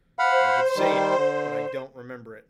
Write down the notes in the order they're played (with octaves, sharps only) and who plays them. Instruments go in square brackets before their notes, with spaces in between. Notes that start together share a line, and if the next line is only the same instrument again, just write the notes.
[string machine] C5 [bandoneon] F5 F#5 B5
[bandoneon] D#3 G3
D3